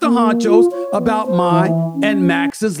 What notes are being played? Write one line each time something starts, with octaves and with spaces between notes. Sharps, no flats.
A#3
F4
C#5
B3
C5
E3
E3
C#4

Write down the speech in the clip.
the honchos about my and Max's